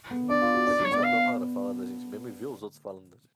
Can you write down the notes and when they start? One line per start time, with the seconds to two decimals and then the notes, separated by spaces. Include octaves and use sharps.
0.11 B3
0.29 D4 D5
0.42 F4
0.54 F#4
0.66 D4
0.78 D4
0.84 C#5
0.91 B3 D5
1.04 F5